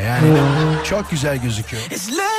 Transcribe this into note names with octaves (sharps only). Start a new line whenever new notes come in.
D#3
C#3
D#3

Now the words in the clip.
Yani çok güzel gözüküyor.